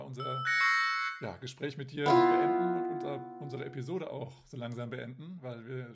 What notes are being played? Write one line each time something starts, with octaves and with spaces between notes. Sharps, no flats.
E6
F#6 G#6 A#6 C#7
C#6 E6 G6 A#6 C7
B3 E4 F4